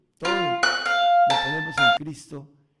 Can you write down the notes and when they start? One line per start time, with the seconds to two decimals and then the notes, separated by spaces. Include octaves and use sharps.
0.25 F4
0.63 F#6
0.86 F5
1.30 A5
1.77 F5